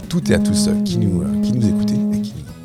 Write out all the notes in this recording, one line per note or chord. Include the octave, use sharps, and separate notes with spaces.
G#3
F3
G#3
G#3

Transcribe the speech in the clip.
toutes et à tous qui nous, qui nous écoutaient et qui nous